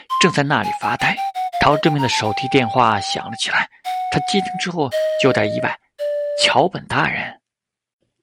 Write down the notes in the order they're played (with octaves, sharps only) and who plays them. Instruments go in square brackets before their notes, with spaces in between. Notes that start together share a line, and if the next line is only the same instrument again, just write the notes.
[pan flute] C6
G#5
G#5
G5
G5
F#5
F5
D#5
G5
A#5
A5
G5
F#5
D#5
D5